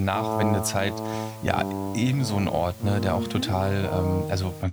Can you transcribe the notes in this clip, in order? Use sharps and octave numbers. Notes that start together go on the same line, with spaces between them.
A2
A2
G2
A2
A#2
C3
D#3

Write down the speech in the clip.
Nachwendezeit ja ebenso ein Ort, ne, der auch mhm. total, ähm, also man